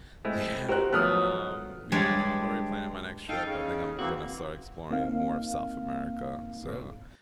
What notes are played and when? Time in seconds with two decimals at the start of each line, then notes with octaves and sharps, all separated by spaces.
0.25 G#3 A3 C4 E4
0.69 F#4 G4 A#4 C5 F#6
0.93 F3 F#3 A3 B3 D#6 F6 F#6
1.92 G2 G3 G#3 D4 C#5 D5
3.29 D#4 A4 F5 G5
3.45 C#3
3.99 E3 A#3 C4 F#4
4.91 A#3 C4 D#4 F5